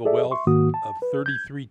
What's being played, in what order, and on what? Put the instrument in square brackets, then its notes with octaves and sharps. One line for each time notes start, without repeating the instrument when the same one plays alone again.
[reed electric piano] G#4 A4 D5 E5
E5 C6 C#6
G#2 D#3 A#3 F#4 D#6
A5
B4
G6 G#6